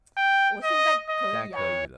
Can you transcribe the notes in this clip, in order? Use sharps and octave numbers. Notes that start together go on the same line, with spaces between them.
G5
D#5
D#5
C#5